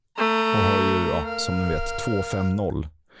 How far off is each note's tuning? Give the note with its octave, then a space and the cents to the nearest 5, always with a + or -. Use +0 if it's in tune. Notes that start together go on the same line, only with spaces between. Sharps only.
A3 +20 A#5 +0
A#4 +0 F5 -20